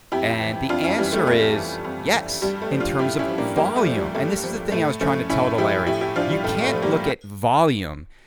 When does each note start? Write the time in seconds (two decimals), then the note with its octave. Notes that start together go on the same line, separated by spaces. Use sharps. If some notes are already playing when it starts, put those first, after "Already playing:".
0.12 F2 E4 G4
0.41 E3
0.69 F2 D4 F4
0.84 C#4 E4
0.98 E3 G3
1.12 A3
1.27 F2 A3
1.56 E3
1.85 F2
2.13 E3
2.42 G2 G3
2.62 A3
2.71 F3
2.80 D4 F4
2.99 G2 E4 G4
3.19 C#4 E4
3.28 F3
3.38 A#3 D4
3.56 G2 G3 A#3
3.76 A3
3.86 F3
3.96 G3
4.15 G2 A3
4.43 F3
4.72 A2 A3
5.01 F3 A3 C#4
5.29 A2 C#4 E4
5.58 F3 E4 G4
5.87 A2 E4 G4
6.01 E4 G4
6.16 F3 D4 F4
6.30 G3
6.44 A2 A3
6.64 A3
6.73 F3
6.82 G3 A#3